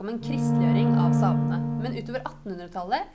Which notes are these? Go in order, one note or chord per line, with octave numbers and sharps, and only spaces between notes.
D3 A#3